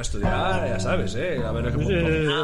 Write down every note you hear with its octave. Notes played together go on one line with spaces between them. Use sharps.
G2 F#3 E5 G5
D2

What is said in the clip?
a estudiar, ya sabes, ¿eh? A ver lo que Eh,